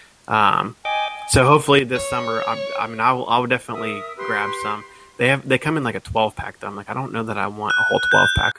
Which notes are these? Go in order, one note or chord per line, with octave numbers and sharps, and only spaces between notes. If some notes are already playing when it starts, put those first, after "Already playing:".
D#5 G5 G#5 D6
C#5
A#4 E5 D#6
G4 B4 C6
F#6
G6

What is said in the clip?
Um, so hopefully this summer, I, I mean, I will I will definitely grab some. They have they come in like a twelve pack. Though I'm like, I don't know that I want a whole twelve pack